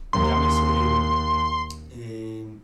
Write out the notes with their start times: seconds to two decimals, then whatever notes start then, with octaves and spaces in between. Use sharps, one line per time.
0.13 D#2 C6